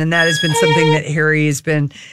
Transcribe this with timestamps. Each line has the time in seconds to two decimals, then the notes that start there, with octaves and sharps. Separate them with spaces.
0.17 G#6
0.54 A#4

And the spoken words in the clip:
And that has been something that Harry has been,